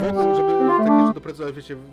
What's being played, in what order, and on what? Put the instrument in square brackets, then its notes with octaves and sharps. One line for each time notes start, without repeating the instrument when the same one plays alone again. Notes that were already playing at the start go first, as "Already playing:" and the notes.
Already playing: [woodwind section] G3
[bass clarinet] G4
[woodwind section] C4
F4
A3
[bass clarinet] D4